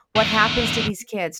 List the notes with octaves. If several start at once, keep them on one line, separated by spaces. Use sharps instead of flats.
E2 D3